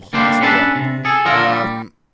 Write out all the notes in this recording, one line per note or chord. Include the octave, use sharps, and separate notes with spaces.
D3 G3 A#3 D4 G4 C5
C#4 D4 A4 B4 D#5 A5
C3
G#4 A4
D3 F3 F4 A4 A#4
G3